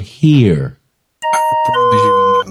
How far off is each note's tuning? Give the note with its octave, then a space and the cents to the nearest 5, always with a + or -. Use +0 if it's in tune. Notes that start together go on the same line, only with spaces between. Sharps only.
D#5 +0 A#5 +0
B4 -20 C6 -20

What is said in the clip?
here! I promise you, I'm not